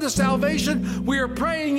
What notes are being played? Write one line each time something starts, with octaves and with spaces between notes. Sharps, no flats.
B1 F#3 G#3 B3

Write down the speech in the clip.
to salvation, we are praying